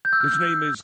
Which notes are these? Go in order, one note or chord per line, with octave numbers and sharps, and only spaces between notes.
G6
E6
F6